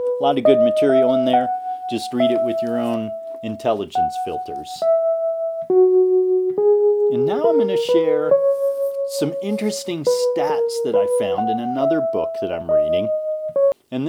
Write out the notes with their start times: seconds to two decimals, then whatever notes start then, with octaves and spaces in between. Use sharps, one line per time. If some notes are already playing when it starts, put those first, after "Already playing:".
Already playing: B4
0.45 D#5
0.89 E5
1.33 F#5
2.20 E5
3.95 F#5
4.82 E5
5.70 F#4
6.58 G#4
7.44 A#4
7.89 B4
8.31 C#5
10.07 B4
10.50 A#4
10.94 B4
11.38 F#5
11.81 E5
12.69 D#5
13.56 C#5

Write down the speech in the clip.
A lot of good material in there. Just read it with your own intelligence filters. And now I'm going to share some interesting stats that I found in another book that I'm reading. And